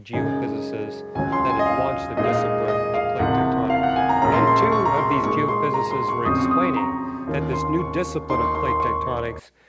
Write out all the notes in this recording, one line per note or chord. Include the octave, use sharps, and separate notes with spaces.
F#2 C#3 G#3 D#4 G#5
C#2 C#3 F#3 G#5
C6
G#5
D#5
F5
A#2 G#3 D#4 D#5
F5
D#5
D#5
F5
F#1 F2 C3 F#5
F5
F#5
G#5
A#5
A#1 A#2 G#3 C#4 F4 A#5
C6
C6
C#6
C#6
A#5
C6
C#6
A#2 G#3 D#4 C#6
C6
A#5
C6
C#6
F2 C#3 F#3 C4 D#6
C#6
D#6
C#6
A#5
D#2 D#3 A#3 C#4 F4
C6
C#6
D#2 D#3 A#3 D#4 C6
C#6
C6
C6
C#6